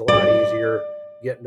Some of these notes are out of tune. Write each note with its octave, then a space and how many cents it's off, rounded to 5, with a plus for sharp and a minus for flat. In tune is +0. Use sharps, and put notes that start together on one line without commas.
D5 +25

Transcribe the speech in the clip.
a lot easier, getting